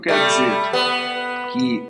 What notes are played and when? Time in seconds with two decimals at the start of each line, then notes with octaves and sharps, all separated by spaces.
0.08 G3 A3
0.73 B3